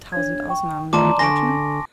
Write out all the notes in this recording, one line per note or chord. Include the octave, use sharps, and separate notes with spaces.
D4 C#5 G#6
G5 C#6
D#3 A3 F4 D5 A5 A#5 C6 D6
D3 G#5 C6 C#6 A#6 D7